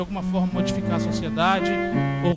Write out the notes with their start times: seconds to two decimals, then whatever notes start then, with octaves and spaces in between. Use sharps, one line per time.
0.18 F#3
0.52 B2 G3
0.81 A2 G3
1.21 A3
1.56 G3 F4
1.92 C#3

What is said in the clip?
alguma forma, modificar a sociedade, ou